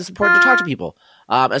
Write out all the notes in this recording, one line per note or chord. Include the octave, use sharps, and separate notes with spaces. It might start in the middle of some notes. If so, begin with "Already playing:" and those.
F4